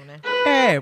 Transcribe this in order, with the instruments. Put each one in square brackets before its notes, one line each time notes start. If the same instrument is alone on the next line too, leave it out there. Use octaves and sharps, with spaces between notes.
[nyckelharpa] B4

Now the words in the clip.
né? É,